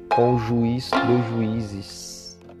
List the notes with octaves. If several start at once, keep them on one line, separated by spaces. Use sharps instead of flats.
C5 G#5
C4 C#4 F4